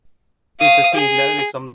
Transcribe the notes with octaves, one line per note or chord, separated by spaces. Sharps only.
F5 D#6
G#4